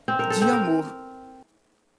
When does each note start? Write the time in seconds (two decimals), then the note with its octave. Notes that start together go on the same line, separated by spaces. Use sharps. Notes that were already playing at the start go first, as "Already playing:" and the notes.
0.08 C4
0.19 A#4
0.30 A4
0.42 C4
0.53 A#4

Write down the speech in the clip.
de amor.